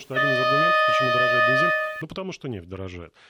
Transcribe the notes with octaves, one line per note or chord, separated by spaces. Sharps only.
D5 D#5